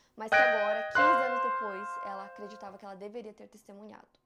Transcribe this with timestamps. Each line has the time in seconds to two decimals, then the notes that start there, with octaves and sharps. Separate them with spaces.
0.32 D#5 G5 F#6 G#6 A#6 D7
0.95 C5 F5 C6 F#6